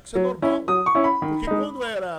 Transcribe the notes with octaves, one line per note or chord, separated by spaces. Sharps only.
F#3
C#4 E4
F#3 D#6
C#6
C#4 E4
B5
D#3
G#3 D#4